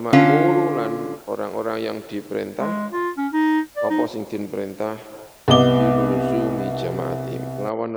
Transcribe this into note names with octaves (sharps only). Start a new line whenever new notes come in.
D3 C#4 F4
G#3
F4
C#4
D#4
D5
D#4
C2 B3 D#5 D6 G7